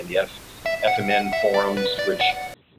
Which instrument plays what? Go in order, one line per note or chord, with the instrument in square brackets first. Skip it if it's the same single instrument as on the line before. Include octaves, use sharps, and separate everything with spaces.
[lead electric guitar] E5
F#5
F#5
E5
D5
B4
D5
F#5